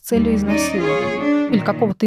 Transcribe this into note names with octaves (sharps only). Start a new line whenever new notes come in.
D#2 G3
C#4 D#4 D5 D#5
F4 G#4 C#5
D4
A#2 D#3